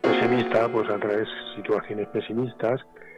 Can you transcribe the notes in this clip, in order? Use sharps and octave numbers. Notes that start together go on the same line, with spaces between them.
A#3 C4 F4 F#4 G#4